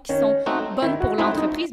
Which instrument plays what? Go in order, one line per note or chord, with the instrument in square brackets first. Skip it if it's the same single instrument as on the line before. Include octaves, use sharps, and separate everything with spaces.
[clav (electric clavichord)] D#3 [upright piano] C#4
[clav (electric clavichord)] A3 C4 D#4 F#4
[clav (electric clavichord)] D#3 [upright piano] E4
[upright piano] F#4
[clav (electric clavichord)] A3 C4 D#4 F#4 [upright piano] E4
[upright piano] D#4